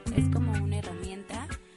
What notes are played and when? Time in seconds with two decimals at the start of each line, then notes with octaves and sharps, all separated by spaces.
0.08 A#3
0.17 F#2 D3 C4